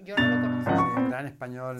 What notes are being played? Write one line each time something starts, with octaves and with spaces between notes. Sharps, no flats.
G2 B2 A6 F7
G#1 C#2 F3 D#5 F#5
C#6
B3 C4